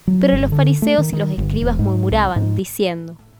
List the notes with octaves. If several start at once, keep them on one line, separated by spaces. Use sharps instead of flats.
F#3
G1
D3
A3
D#3
D#3
G1
E1
G#2
C2
G#2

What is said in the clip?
pero los fariseos y los escribas murmuraban, diciendo,